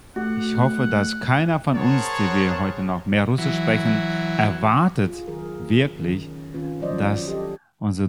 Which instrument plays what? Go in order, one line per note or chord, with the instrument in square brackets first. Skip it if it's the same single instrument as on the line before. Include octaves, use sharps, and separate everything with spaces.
[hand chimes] A3 [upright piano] F#4 [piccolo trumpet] F#5
[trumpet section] G#4 A#4 C5 C#5 F#5 A5
[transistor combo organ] E3 F#3
[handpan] F4 G#4
D#3 F#3 G#4 A#4
D3 D#3 C#4 A#4
D#3 C4 C#4 F4 B4
F3 F#3 F#4 C5 D5 D#5
G4 A4 D#5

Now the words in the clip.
ich hoffe, dass keiner von uns, die wir heute noch mehr Russisch sprechen, erwartet wirklich, dass unsere